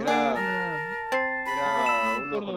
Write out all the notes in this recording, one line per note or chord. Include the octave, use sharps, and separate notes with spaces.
A#3 D4 G#4
A#4 A5
C4 A6 C7
B5
E6 E7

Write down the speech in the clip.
era, Era- Ah, no uno con.